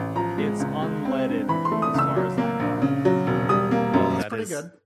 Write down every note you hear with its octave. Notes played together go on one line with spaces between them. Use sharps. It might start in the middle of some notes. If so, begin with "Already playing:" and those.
Already playing: A1
F3 A#5
G#3
C#2
G#3
C4
G2
E3 B5
C6
A3
D#6
C#2 E6
F#3
A#3
A#1
C#3
F#3
E1
G3 D#6
A#3
F#2